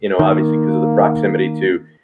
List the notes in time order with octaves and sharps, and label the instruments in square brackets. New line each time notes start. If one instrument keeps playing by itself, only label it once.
[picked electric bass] D#3 [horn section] A#3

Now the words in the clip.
You know, obviously because of the proximity to